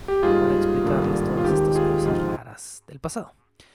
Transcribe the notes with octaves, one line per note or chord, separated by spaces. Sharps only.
G4
G#2 G3 A#3 F4 G#4
G#1 G2 D3 G3 A#3
F4
D#2 D#3 G#3 C4 G4
F4 G#4
G#2 F3 G#3 C4 F4